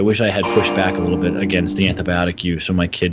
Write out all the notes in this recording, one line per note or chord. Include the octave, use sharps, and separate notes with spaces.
G2 F4 A#4 D5 A#5 C6